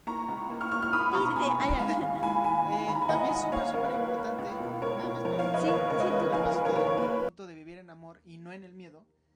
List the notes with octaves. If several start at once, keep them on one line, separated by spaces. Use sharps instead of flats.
A#3 A#5 C#6
C#2
A#3
C#6 F6
A#3 C#6 F6
C#6 F6
A#3 B5 D#6
B2 A#5 C#6
B2 G#5 B5
C#2
G#3 F5 G#5
D#2
G#3 G#5 B5
D#2 G#5 B5
D#2
D#3 B5
A#5
G#5
D#2 D#5 F#5
D#2
A#3 C#5 F5
C#2 A#4 C#5
B4
A#3
A#3
C#2
B2
C#2 A#4 C#5
B2
F3 A#4 C#5
C#5 F5
F3
B4 D#5
D#2 A#4 C#5
C#3 A#4 C#5
B4 D#5
D#2 B4
A#4
F3 F5 G#5
A#4
F3 B4
A#4 C#5
D#2 A#4 C#5
A#4 C#5
A#3 B4